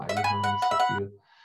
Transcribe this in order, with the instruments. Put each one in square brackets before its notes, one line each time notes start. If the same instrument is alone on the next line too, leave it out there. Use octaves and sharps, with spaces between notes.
[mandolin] E5
F#5
[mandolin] G#5 [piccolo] B5
[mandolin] F#5
F#5
E5
F#5